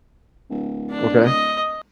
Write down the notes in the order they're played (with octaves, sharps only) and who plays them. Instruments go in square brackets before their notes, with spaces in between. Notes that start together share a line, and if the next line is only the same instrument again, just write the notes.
[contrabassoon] D1
[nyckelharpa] D4
D#5